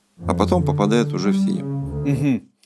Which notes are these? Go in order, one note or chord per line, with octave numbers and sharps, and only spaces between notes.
F2
D3
G3
C#3
D2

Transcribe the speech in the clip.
а потом попадают уже в CM. Угу.